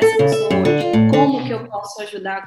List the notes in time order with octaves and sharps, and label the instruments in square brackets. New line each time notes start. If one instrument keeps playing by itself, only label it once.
[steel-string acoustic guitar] A4
C#3
E5
F#2
D3
F4
A2
D3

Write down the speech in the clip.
essa pessoa hoje? Como que eu posso ajudar?